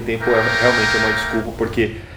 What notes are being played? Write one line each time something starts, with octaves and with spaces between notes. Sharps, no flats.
A3 A#3 A#4 G5 A#5